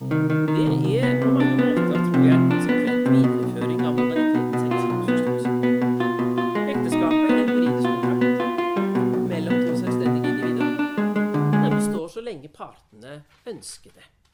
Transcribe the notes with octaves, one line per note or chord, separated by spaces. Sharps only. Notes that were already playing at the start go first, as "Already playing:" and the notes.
Already playing: C2
D#3
D#3
D#3
C2
C2
B3
C3
D4
B3
F3
F3
C3
F3
D4
B3
B3
C3
B2
B1
B2
B2
B3
D#4
B2
B2
F4
B1
B3
B2
B2
B3
B2
F4
B2
F4
G#3
B2
D#4
D#4
B3
B3
B2
F4
B2
B3
F4
F4
G3
B2
B1
B1
B3
B1
B2
B2
D4
B2
D4
D4
G#3
G#3
D3
G#3
G#3